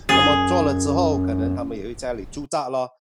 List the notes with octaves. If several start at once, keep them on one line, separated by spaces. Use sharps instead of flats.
F#2 G#4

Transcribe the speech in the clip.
那么做了之后，可能他们也会在那里驻扎咯。